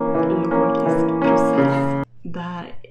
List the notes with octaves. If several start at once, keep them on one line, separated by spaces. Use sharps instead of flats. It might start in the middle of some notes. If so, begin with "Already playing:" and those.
Already playing: E3 A#3 C#4
E3
A#3 C#4
E3
A#3 C#4
C#3